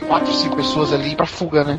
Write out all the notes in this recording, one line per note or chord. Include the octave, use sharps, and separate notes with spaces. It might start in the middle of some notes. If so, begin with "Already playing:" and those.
D#4
D4
C4
D4
C4
C4
F4
D#4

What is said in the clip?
Quatro, cinco pessoas ali pra fuga, né?